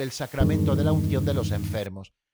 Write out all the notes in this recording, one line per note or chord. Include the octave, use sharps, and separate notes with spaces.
E2 G2 D#3 G#3